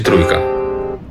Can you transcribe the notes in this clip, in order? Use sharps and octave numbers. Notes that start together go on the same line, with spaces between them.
D3 G#3 C4 G4